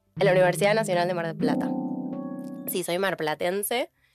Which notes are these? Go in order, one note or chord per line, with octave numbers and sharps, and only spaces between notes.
D#3 E3 G4
E3 G#3
F#3 A3 B3 C4 D4 E4
C#5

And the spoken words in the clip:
En la Universidad Nacional de Mar del Plata. Sí, soy marplatense.